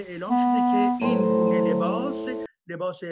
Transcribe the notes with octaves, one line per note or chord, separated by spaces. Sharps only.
B3
A2 F#3 C5